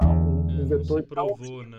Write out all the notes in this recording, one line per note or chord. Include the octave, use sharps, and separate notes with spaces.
E2 D3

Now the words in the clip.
um, é, um vetor provou, tão né?